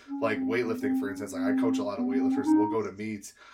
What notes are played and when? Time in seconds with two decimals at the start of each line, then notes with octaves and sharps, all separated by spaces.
0.08 C#4
0.32 C4
0.56 B3
0.80 C4
1.03 C#4
1.27 C4
1.98 B3
2.10 C4
2.22 C4
2.34 C#4
2.46 D#4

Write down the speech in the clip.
like weightlifting for instance like i coach a lot of weightlifters we'll go to meets